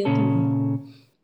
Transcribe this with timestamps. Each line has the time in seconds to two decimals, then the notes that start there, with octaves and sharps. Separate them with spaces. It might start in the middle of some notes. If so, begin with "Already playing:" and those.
0.05 A#2 C#3 C#4 A4